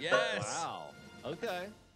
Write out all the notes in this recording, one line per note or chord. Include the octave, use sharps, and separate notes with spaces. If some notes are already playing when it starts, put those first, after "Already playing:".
B4 C5 D#5 C#6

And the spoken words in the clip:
Yes. Wow. Okay.